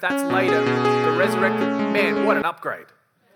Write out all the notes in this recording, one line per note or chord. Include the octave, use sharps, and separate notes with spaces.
C#4
B2
G#4
B2
G#4
G#4
A3
A3
C#4
G#3
G#3
C#4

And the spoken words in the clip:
That's later. And the resurrected man, what an upgrade.